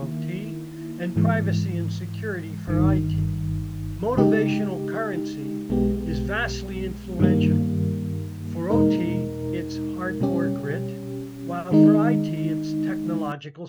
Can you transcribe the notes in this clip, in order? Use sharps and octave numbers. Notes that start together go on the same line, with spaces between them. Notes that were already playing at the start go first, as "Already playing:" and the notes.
Already playing: D#3 A#3 E4
G#2 E3 G#3
G1 G2 D#3
C#3 G#3 D#4 G4
B1 B2 G#3 B3 G4
G2 D#3 G3 A#3
E2 B2 G#3 D#4 A#4
B2 G3 C#4 G4
D#3 G#3 D#4